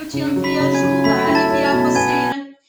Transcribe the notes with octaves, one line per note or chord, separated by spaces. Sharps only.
C#3
F#3
B5 B6
C#3
G#5 G#6
F#3
A3 B5 B6
E4
A5 A6
C#4
A5 A6
B2
B3 G#5 G#6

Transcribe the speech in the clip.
o Tiantri ajuda a aliviar a coceira